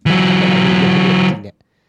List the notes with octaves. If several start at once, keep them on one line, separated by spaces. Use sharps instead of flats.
E3 F#3